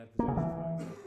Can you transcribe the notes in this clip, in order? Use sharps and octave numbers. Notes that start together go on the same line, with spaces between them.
A#3
C#3
E3